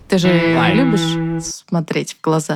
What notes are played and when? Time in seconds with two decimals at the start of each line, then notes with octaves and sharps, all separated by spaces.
0.25 E3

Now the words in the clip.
Ты же любишь смотреть в глаза?